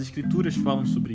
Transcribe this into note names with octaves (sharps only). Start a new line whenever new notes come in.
D#3 G3 B3
D#3 G#3 B3 D4
E3 G#3 B3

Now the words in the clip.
escrituras falam sobre